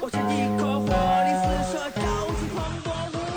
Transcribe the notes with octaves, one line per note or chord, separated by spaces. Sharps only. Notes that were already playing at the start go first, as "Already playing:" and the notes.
G#2
F#3
G#3